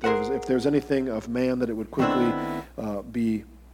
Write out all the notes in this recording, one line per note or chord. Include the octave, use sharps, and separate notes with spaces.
G#4 A#4 C5 F#5
D#3 A3 B3 C4 D4 E4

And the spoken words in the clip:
there was, if there's anything of man, that it would quickly uh, be